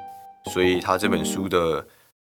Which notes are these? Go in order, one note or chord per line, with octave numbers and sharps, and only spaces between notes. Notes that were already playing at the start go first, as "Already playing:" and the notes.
Already playing: G5
G#5
G#5
G5
G3 A#3 D#4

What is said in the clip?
所以他这本书的